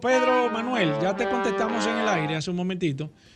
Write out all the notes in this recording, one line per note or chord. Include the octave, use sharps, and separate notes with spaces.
D#4
G#3
A2
G3
G#2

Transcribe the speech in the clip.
Pedro Manuel, ya te contestamos en el aire hace un momentito.